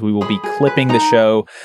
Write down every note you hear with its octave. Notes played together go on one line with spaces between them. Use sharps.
G#4 B5
G#4
B4
D#4 A#5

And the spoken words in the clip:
we will be clipping the show